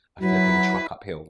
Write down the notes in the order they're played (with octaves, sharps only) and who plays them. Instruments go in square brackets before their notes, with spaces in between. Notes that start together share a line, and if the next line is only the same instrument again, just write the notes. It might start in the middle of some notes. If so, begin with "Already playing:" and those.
[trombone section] F#3 [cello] E4 B4